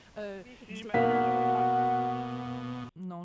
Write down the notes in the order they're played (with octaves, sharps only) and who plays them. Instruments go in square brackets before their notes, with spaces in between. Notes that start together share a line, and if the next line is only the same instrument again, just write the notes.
[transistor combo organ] B2 [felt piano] A#3 F5 B6 [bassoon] F#4